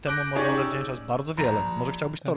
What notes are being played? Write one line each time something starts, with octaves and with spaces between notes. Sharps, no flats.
D6 F#6 G6 A#6 D7
C#4 D#4 G4 G#4 C#5 D5
E6
A#1 A#5